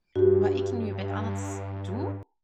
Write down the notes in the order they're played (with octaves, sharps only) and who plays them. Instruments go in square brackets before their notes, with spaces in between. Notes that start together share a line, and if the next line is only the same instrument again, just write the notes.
[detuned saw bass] G2 [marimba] F#4 G4